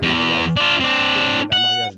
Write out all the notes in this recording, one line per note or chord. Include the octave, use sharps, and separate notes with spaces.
E2
D4 F4
C4 D4
F#5